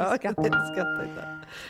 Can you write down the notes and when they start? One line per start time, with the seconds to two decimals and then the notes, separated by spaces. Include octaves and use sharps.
0.38 D#3
0.53 F6